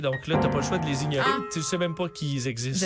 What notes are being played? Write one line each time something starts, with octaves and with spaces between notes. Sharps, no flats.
A#6
D2 G2 A#3 C4
G#4 C6 E6 A#6